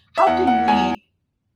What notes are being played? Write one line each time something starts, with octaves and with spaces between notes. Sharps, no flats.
E5
E2 F#5
F#5
E2 G#5